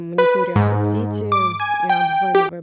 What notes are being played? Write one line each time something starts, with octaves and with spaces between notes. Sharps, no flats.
B4
G#2
D6
G#5
G5
G4